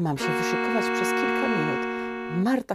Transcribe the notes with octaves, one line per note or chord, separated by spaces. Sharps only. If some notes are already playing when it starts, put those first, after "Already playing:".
A#3 F#4